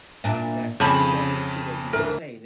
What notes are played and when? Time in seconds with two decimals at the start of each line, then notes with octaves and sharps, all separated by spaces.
0.24 A#2 D4 E4
0.80 F2 C#3 C#4 C5 A5 B5
1.93 D2 E3 A#4